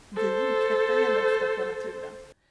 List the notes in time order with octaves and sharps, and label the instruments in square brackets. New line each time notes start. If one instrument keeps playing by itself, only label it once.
[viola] A4 C5